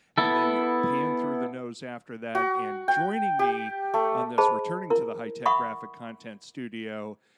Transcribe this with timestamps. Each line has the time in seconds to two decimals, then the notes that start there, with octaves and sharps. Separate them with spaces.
0.18 B3 E4 A4
2.35 F#4
2.88 G5
3.39 G4
3.94 A3
4.38 G#4 C5 D#5 A5 B5
4.90 E4 A#4
5.46 E5 F#5 B5 C#6 D#6